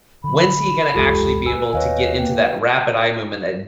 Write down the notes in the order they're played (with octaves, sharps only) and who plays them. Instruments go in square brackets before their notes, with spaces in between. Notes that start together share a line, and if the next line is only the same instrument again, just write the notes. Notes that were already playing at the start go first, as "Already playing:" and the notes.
[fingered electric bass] D3 F#3 [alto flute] B5
[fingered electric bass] E1 C#2 F#2 [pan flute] G#3 [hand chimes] F4 G4 A4
[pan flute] B4 [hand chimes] G#5 E6
[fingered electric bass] D#2 D#3 B3 [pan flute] B4 [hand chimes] C#5 F5 G#5 [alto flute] D#5
[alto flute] A#3 [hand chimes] G5